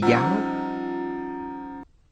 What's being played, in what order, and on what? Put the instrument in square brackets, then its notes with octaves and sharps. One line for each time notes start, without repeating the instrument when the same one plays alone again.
[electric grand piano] F3 G3 D#4 [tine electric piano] C#4 F#5 E6 [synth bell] F4 A#5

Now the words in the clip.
giáo,